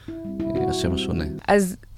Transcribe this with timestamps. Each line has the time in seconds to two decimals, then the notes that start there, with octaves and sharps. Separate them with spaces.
0.08 E4
0.25 G3 C4
0.40 E4
0.55 A#2 F#4
0.87 G3 C4
1.18 D#3